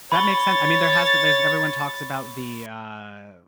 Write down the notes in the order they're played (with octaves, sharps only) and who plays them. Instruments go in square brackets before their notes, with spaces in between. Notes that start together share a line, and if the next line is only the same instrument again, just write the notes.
[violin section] C#5 A6 [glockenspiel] B5 C#6 G7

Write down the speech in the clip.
That makes sense. I mean, there has been. There's everyone talks about the uh,